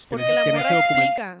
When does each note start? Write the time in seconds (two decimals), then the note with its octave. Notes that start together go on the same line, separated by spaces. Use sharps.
0.18 D#5
0.57 F5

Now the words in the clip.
Que en Porque ese- la que en morra explica.